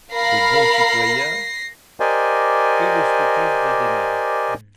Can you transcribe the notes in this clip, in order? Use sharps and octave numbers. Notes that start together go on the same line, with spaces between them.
A#4 F5 B5 A#6 C7
G4 A#4 C5 D5 D#5 G#5